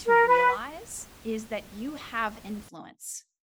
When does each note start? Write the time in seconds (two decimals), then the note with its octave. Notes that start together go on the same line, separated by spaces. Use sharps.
0.06 A#4
0.27 B4